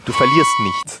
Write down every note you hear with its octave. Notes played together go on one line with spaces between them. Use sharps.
B5 C#6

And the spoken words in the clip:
Du verlierst nichts.